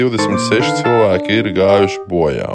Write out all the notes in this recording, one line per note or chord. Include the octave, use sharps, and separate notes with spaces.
G#2 D#3 A4 C5 C#6 A6
A#2 C5 D6
D3 D#3 A4 B4 F5 C7
F5 A5 E6 A6
D4
G4 D#5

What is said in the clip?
26 cilvēki ir gājuši bojā.